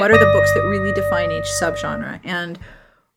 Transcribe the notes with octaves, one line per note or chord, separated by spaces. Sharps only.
G1 D5 D#6 A#6